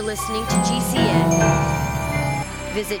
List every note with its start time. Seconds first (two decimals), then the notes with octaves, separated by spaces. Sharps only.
0.18 C#6 D6
0.47 F3 F#3 G#3 B3 G#4 C5
0.96 F#1 F#3 A#3 E4 A#5 C#7
1.11 E3 A3 B3 F#4
1.40 D2 A#2 A5 G6
2.12 C#3 C7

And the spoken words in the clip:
listening to GCN. Visit